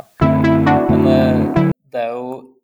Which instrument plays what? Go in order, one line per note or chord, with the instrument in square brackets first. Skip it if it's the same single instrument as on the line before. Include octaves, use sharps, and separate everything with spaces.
[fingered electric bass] F#2 D3 A3 C4 [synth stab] E4
[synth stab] E4
D4 F#4
[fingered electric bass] F#2 D3 A3 C4
[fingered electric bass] D3 F#3 [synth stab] E4